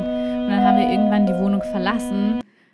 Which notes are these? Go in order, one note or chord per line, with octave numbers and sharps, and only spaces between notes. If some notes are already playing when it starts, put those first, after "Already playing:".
Already playing: B3 D#5
F#5
F5
D#5
C5
B3 D#5